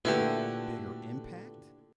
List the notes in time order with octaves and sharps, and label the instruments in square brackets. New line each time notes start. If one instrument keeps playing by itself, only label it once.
[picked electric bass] A#2 [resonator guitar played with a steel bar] D3 E4 G4 [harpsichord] A3 F#4 B4